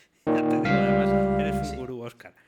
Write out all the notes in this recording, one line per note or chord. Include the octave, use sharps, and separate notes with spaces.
A#2 D#3
C#2 G3 F5 B6